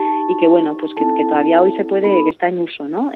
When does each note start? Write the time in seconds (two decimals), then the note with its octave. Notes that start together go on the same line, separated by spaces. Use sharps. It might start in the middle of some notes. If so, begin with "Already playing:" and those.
Already playing: D#4 G4 A5
0.97 C4 E4 A4 A5
2.04 B3 D#4 A4 B5